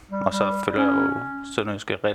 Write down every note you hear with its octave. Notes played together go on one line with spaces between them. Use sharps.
G3
G3
C#4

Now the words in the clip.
og så følger jeg jo Sønderjyske